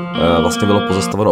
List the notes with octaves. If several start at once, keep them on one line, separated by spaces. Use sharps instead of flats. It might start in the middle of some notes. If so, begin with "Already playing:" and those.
Already playing: F3
A#3
A#3
F3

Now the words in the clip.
vlastně bylo pozastaveno